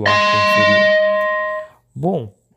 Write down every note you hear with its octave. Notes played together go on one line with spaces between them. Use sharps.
D#5 C6